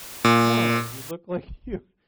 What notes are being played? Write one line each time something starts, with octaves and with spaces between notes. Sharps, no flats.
A#2